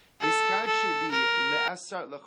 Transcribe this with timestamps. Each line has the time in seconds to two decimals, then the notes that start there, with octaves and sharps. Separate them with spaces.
0.21 A4
0.66 A4
1.12 A#4